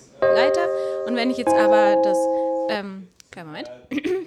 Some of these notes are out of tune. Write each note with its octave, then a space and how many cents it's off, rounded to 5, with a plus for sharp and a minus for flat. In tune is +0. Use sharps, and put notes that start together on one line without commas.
G4 +0 C5 +45 D#5 +0
E4 -25 C5 +0 G#5 +0